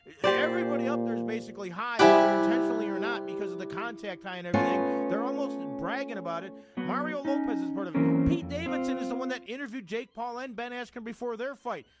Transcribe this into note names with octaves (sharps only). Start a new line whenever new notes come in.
A#2 G4 C5 D5
C3 G3 E4 G4 E5 F#5 G#5 D6
A3 B3 C#4 F4 B4
F#3 B3 F#4
C#4 D#4
E3 F#3 A#3 C4 C#4 A#4
F2
C4 F4